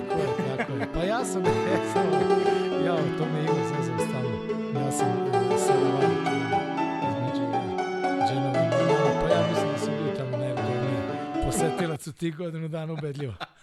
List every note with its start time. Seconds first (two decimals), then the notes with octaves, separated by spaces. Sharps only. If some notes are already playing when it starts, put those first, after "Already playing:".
Already playing: B2 G3 D4
0.10 G4
0.18 G3
0.27 A4
0.43 G3
0.68 C#3
0.94 E4
1.19 F#3
1.44 A2 A4
1.70 E4
1.95 F#3 G4
2.13 G4
2.21 F#3
2.30 G4
2.46 F#3 G4
2.72 C#4
2.97 E3
3.22 B3
3.47 E3 A4
3.73 E3
3.98 A3 B4
4.23 A3
4.49 A3
4.75 D3
4.99 F#3 G4
5.26 F#3
5.33 G4
5.50 G3 A4
5.62 F#4
5.68 G4
5.75 C#3
5.84 F#4
6.01 E3 G4
6.26 C#3 F#5
6.51 G3 G5
6.77 E4 A5
7.02 C#4 A5
7.27 C#4
7.53 F#3 G5
7.78 F#3 F#5
8.03 C#4 F#5
8.21 G5
8.30 C#4
8.54 E3 E5
8.72 C#5
8.80 E3
8.89 A4
9.05 B3 A4
9.30 A2 D5
9.56 D4 G4
9.82 A3
10.07 G3
10.33 D4
10.57 A2 F#4
10.82 C#4
11.09 D3
11.34 E4
11.59 B3 G4